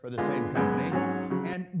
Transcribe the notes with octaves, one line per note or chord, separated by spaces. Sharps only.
D3 G#3 B3 F4 B4
F#2 C#3 G#3 B3
G#2 F#3 C#4 G#4 C#5
C#3 F#3